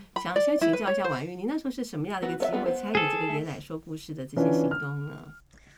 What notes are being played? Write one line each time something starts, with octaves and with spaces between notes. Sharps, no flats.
B5
D5
E4
B4
C#5
C5
B3 F#4 B4
B3 C#5 E5
G3 B3 F4
B3 C5
G#4 A4
A3
E3 C#4 D4 F4
F6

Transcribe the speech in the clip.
想先请教一下婉玉，你那时候是什么样的一个机会参与这个爷奶说故事的这些行动呢？